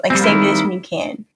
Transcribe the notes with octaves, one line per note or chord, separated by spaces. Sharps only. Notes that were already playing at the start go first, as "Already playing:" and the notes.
D#3 G3 A#3 C4 E4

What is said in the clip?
Like, save this when you can.